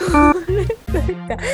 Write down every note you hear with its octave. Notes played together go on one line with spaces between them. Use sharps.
D4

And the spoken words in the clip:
なんか、